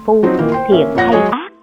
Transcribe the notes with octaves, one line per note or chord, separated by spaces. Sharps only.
F3 F#3 C4 D#4
A#2 D#3 E3 A#3
C5 G5 C6
A#3 C#4 E5
F2 A#2 C#5 F#5 A#6
F#3 G#3 G#4 C#5 D#5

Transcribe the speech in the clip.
phu thiện hay ác